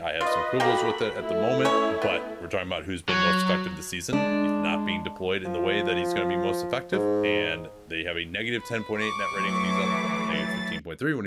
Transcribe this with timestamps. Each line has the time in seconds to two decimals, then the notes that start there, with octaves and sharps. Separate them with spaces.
0.21 F4 B4 D5 D#5
0.60 A#3 F#4 G4 A4 B5
1.21 A3 E4 A4
1.65 C#4 C#5
2.02 B3
3.09 F#3
4.13 G#3 D4
5.45 F3
6.92 G#2
8.58 B4
8.99 C#6 D6
9.33 E3 F#3 A3
10.34 A6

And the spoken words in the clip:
I have some quibbles with it at the moment, but we're talking about who's been most effective this season. He's not being deployed in the way that he's going to be most effective, and they have a negative 10.8 net rating when he's on the floor, negative 15.3 when